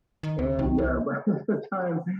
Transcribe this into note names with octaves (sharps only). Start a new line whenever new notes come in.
D#3
D2
C2 C3 D#3 F#3
C2 E3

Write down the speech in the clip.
And uh, by the time